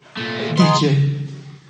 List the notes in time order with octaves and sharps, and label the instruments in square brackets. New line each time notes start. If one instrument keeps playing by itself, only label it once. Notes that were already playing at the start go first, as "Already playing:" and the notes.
[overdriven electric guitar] A#2 A3
[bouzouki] B3 D#4 G#4 [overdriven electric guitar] C6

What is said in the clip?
dice